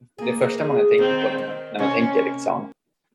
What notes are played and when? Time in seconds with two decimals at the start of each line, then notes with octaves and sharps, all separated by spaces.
0.18 A#3 G#4
0.58 G#3
0.98 D#3 C4
1.38 D#3
1.78 C3 C#4
2.18 A#3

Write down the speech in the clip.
det första många tänker på när man, när man tänker liksom,